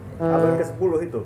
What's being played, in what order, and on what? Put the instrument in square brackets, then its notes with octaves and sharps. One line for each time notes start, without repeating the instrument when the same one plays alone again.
[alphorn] E3